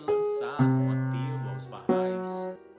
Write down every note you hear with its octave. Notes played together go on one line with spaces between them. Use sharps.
G#4
C3
F#3